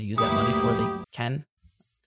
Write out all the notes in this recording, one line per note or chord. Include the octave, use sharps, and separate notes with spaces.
G1 D2 F#3 A#3 E4 G4 B4 D#6